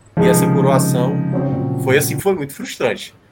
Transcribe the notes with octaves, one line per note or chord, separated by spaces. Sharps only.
D#3 F3 G#3 D#4 G#4
C3
C#3
C#3
C#3 F#3 C4 F#4 C5
A#2
A#2